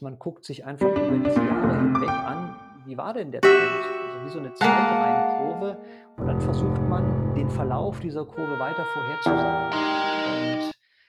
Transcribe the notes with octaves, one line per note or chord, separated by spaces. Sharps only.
G3
D4
C3
D4
A#2
A#1
F1
C3
D6
G5
F#4 G4 E5
G#3 A#3 F5 F#5 A5
F1 G#2
A#4
E2 G3
D#4 G4 D#5 C6